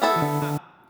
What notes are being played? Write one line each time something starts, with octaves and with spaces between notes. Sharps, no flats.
B3 E4 A4
E3
D3
D3